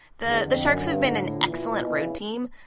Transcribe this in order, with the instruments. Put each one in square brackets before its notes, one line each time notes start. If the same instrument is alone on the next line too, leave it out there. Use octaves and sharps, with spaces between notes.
[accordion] E2 [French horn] D3
[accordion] F2
F#2
G2
G#2
A2
A#2
[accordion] A#2 [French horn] E3
[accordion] A#2
B2
C#3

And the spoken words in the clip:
the The Sharks have been an excellent road team